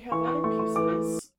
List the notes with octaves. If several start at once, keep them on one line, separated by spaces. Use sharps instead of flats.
E3 C#6
C#6
A3 C#6
C#6
E3 D6